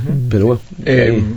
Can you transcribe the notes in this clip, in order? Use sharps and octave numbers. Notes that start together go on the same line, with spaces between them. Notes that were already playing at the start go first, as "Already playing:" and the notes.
C#3
B2
G#2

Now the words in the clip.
Pero bueno, Eh, ahí.